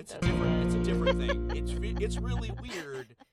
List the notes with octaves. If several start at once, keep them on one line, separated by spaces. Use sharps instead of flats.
A#1 F3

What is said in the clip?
it's a Those are different it's a different thing. It's re- it's really weird